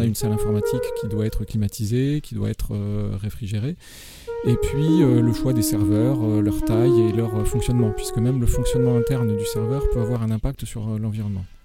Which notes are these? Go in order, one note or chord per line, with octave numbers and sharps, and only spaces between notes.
G#4
A#4
B4
A#4
A#4
G#4
A#4
D#4
C#4
D#4
D#4
D#4
F4
F#4
G#4
F#4
F#4
B4
A#4
A#4
A#4
G#4
B4